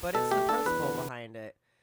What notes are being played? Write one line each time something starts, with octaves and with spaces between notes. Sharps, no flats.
B2 A4
A3 G4
D4 A4
E2 B4
D3